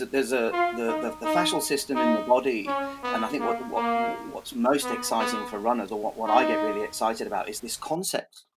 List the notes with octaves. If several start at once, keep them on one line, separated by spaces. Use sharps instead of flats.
F4
D#4
D#4
D#4
C#4
B3
A#3
A#3
B3
B3
D#4